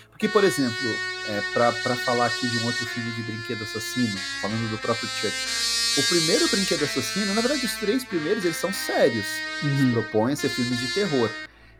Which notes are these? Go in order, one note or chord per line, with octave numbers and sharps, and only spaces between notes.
F#4
F4
C#4
C4
C4
A#3
A3
A#3
C4
D#4
F4
F4
D#4